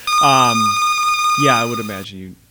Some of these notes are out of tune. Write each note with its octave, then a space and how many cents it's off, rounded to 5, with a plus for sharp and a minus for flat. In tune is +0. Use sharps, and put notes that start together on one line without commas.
D#6 -30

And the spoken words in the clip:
Um, yeah, I would imagine you.